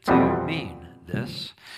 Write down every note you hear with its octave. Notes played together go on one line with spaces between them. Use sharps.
F2 B2 E3 G3 B3 C4